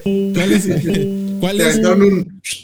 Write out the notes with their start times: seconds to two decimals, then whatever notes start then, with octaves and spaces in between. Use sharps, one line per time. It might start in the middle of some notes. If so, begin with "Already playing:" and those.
0.06 G3
0.90 G3
1.74 A3